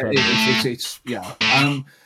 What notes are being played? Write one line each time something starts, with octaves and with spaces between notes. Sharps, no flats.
A2
A2
B2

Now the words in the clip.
it's, it's, it's, yeah. Um,